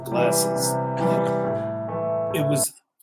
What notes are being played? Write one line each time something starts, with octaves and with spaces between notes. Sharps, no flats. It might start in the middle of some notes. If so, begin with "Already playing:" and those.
Already playing: C3
E3 G3
C3
E3 G3
A2
E3 A3
A2